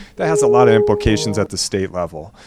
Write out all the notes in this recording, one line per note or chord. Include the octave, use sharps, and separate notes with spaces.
G#4
D#3